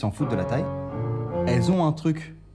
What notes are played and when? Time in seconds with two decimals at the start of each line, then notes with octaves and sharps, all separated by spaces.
0.19 F#2 C#3
0.87 A#2 D3
1.28 F2 F3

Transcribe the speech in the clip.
s'en foutent de la taille, elles ont un truc